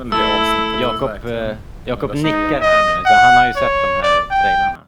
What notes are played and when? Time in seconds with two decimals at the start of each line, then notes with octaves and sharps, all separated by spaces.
0.12 A3 E4 E6
2.24 D#4
2.61 D#5
3.05 F#5
3.56 C#5
4.02 D5
4.31 G5